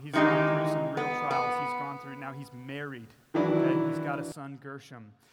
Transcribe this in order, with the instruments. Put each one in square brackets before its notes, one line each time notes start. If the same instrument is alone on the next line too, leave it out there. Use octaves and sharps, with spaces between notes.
[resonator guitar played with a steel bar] D#3 E3 G#3 D#4 G4
B3
B3
[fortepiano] D#3 E3 F#3 D4 E4